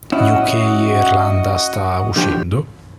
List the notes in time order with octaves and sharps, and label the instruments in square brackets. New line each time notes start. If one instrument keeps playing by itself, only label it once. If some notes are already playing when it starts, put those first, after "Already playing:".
[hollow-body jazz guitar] C#4 E4 [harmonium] F#4 D#5 F#5
[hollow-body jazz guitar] D3 F3 G4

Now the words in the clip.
UK e Irlanda sta uscendo.